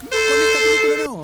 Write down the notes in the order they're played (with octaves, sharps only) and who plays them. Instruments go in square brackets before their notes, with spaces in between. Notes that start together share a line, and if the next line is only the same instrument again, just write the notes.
[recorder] A4 [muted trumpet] C5